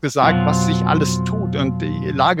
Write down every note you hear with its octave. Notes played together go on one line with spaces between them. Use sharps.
F2 B2 F3 F#3 F4 F#4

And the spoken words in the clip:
gesagt, was sich alles tut und die Lage